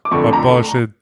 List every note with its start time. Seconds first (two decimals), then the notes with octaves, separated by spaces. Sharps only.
0.05 D6
0.11 F2 D3 A3 C#6
0.33 A#5